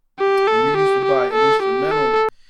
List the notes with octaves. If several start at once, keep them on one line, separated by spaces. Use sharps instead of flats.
G4
A4
G4
G4
A4
G4
A4